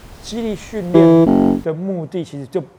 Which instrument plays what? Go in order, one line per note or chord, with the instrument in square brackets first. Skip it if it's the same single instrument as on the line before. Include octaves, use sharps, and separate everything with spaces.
[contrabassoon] E3
F#1